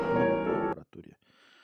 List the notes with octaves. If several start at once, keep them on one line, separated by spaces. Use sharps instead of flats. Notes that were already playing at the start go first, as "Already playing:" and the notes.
Already playing: E2 E3 G3 C#4 A#4
C#5
E3 G3 C#4 A4